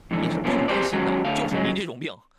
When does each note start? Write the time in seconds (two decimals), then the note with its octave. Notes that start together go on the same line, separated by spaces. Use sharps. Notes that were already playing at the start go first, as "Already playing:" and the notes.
0.11 F2 G#2 D3 E3
0.44 A#2 A#3 C4 C#4 D#4 F4
0.68 C4 G4 G#4 A#4 C5 D5
0.93 D#3 F#3 G#3 C#4 F#4
1.25 D2 D3 F5
1.51 G2 C#3 F3 F#3 G#3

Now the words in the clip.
也是不用担心的，就是您这种病，